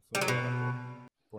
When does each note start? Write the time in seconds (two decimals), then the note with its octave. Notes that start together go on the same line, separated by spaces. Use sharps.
0.15 G3
0.21 F#3
0.28 B2